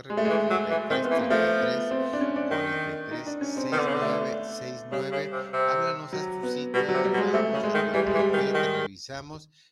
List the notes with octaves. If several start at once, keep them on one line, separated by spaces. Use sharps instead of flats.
G#3
A3
E3 G#3
F#3
E3
D#3 C4
B3
E3
A#3
F3 A3
B3
C4
D4
C#4
D4
D#3
D#4
D4
C#4
C4
D#3 B3
D3
C#3
D3
A3
C#3 G3
C#3
C3
C3
F#3
B3
B2 G3
F#3
C3
G3
B2
G#3
C3 A3
C#3
G#3
D#3
E3 G3
G#3
E3
G3
D#3
D#3